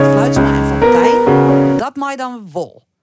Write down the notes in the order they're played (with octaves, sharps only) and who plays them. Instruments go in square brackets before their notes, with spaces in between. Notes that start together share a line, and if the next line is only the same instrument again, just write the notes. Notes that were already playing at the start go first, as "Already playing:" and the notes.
Already playing: [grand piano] C#3 [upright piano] D#4 C#5
[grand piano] C#2
[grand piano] B3 [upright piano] A#4
[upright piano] A#4
[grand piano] C#3 [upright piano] F#4
[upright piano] C#4